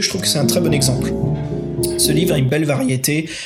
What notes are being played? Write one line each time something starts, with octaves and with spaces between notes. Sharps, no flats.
G#2
F3 A#3
C2
C3 E3 A3 C#4
D3
F3 G#3 C4
C#2
B2 G3 A#3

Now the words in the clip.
Je trouve que c'est un très bon exemple. Ce livre a une belle variété